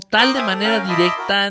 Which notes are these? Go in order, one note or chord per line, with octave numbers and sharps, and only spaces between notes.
A#4 C5 G5 D6 D#6
C5 E5 G5 G#5 D#6
A4
C#4 A#4 F5 G5 G#5
E4 D#5 A5 B5 C6 D6
F#4 A#4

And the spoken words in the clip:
tal de manera directa